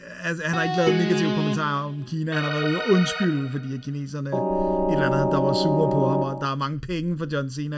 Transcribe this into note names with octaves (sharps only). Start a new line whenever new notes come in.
F#4
G#3 F#4
A#4 D#5 F#5 D#6 F#6
F#3 G3 C#4 D#4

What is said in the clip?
altså, han har ikke lavet negative kommentarer om Kina. Han har været ude at undskylde, fordi at kineserne eller andet, der var sure på ham, og der er mange penge for John Cena